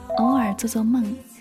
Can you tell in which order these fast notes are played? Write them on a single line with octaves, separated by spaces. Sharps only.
E5 F#5 G5 C6 C#6